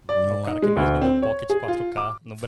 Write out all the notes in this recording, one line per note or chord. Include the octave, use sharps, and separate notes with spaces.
D5
D#4
G#3
D2
C4
C#5
G#4
F4
D6